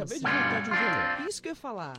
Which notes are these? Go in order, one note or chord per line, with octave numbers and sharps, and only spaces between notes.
G2 B2 D3 G3 C#4 F4
C4 D4 F4